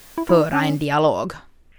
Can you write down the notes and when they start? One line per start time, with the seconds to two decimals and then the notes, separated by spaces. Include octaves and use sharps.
0.18 E4
0.29 E4
0.36 D#4
0.53 C#4